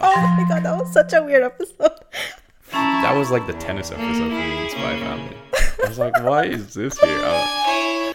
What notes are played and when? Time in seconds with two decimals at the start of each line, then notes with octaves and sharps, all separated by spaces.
0.11 F3 C6 A#6
2.74 C#4 E4 A5 A#5 C#6
3.50 E2
3.95 A#3 A4
4.32 E4 G#4
4.75 C#3 A#3 C#4
6.97 D4 D5
7.32 G#5
7.65 E4 C#5